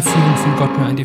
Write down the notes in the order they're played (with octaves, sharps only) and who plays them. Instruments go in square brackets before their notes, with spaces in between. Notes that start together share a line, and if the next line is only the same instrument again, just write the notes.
[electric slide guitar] C#4 G4 G#4 A#4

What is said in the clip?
Führung von Gott mehr in die